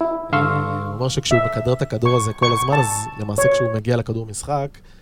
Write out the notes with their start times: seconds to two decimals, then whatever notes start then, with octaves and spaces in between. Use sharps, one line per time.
0.01 E4
0.33 D3 F5 C6 C#6 E6 F6
1.31 E5
2.06 C#6
2.42 C#6
2.72 A5
3.38 C#5